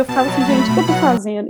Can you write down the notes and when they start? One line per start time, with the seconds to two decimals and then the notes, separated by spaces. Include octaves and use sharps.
0.09 B2 A5
0.28 F#3
0.40 A5
0.48 A3 B5
0.68 B2 B5
0.88 F#3 F#5